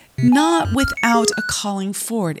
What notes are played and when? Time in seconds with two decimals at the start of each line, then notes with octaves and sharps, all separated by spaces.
0.18 C3
0.32 G#5
0.52 G#5
0.65 F#2
0.80 F6
0.97 C#7
1.15 G#4
1.32 F#6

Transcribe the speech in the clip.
not without a calling forward.